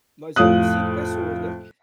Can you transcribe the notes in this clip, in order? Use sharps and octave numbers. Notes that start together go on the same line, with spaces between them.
F2 A2 F5 D#6 F#6